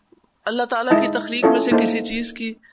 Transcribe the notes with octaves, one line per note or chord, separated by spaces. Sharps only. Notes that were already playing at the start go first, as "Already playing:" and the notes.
G#3 D#4 E4 D#5 A5
C#4 E4 F4 A4 C#5 D#5
A#3 D#4 E4 A4 C5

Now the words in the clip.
اللہ تعالی کی تخلیق میں سے کسی چیز کی